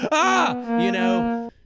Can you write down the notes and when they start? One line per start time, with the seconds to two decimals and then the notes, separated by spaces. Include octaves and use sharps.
0.20 B3
0.67 A#3
0.99 A#3